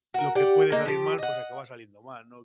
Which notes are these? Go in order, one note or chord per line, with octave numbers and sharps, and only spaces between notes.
F#4 A#4
G4 D5 F#5 G5
A#3 D#4 G#4 G5
F3 G4
D#5 F#5